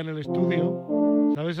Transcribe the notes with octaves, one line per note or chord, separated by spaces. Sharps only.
C3 F3
A3 D4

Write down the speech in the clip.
en el estudio. ¿Sabes